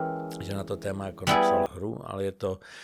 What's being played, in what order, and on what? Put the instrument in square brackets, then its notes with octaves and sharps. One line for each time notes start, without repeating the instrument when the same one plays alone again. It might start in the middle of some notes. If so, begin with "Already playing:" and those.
Already playing: [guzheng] E3 G#3 C#4 G4 A#4
G3 B3 E4 G#4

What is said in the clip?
že na to téma jako napsal hru, ale je to,